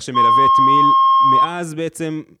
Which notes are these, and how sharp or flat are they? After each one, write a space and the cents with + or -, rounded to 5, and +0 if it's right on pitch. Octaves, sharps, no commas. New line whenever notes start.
C6 +40